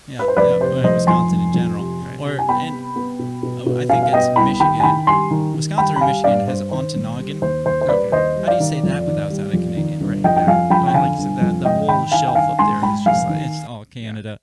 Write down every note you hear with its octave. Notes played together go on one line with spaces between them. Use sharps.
B4
C5
F1 B4 D5
C3 C5
F1 C5 D#5
F2 G#5 C6
F1
F2
C3
C3
C3
G#5
B3 G5 B5
C3
B3
B2
B2
B2
B2 F5 G#5
F5
B3 D#5 G5
C2 G5 B5
D#3 G5 B5
G#5
D#3 G5 B5
G3 G#5 C6
D#3
D#3
G3 G5 B5
B5
G3 F5 G#5
G2 D5 F5
G2 C5
D#3 C5
G#1
G3
D#2 C5
D#2 C5
C5
G3 B4 D5
D#2 C5 D#5
G3
D5 F5
D#3
F2
D#3
G3
F2
D#3
G1
F2 D#5 G5
G5
F2 F5 G#5
F2 G5 B5
G5
D3 F5 G#5
G1
F2
G#2 D#5 G5
D#3 G5 B5
D#3 F5 G#5
G5
D#3 F5 G#5
G#2 G#5 C6
G#2 G5 B5
F1 F5 G#5
D#3